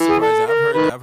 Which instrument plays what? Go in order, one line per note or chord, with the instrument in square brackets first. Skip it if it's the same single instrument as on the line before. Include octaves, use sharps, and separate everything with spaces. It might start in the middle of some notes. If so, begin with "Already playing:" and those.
Already playing: [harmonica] E3
[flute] G#4
A4
A#4
[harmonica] D#3 [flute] B4